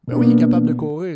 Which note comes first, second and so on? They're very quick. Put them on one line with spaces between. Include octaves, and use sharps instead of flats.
B2 D4 B3 A#3